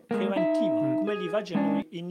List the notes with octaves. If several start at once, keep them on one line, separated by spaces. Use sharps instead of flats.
G#3 A#3
D#4 E5
G#4
G#3 C#4 D4